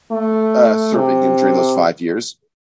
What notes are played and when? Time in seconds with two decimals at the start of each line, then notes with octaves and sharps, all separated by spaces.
0.12 A3
0.95 C3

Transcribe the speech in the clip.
uh, serving him during those five years?